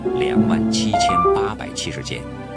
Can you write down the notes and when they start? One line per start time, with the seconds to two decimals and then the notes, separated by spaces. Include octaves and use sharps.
0.05 F#4
0.35 A2
0.93 F5
1.09 D6
1.24 G4